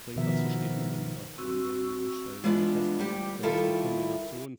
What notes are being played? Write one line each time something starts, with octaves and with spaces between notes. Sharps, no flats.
B2 D#3 F3 B3 A#4 E5
C4 F#4 C#6 E6
E3 G#3 B3 D4 F4
D2 G3 G4
D#3 G3 E4 F4 A4